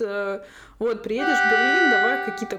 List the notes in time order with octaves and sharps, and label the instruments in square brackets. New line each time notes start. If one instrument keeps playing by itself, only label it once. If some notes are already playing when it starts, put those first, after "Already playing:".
[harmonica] G4 F#5